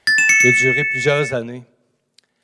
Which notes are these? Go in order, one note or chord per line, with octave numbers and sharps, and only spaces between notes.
A6
E7
C#7
C#7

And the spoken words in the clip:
qui a duré plusieurs années.